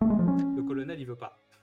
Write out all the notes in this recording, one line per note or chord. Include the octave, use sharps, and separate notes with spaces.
A3
G#3
F3
C#4